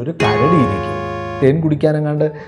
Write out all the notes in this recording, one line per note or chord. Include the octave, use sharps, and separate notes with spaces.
D#2 G#2 G#3 F4 F#4 G#4 C#5 C#6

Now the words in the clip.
ഒരു കരടി ഇരിക്കുകയാണ്. തേൻ കുടിക്കാനെങ്ങാണ്ട്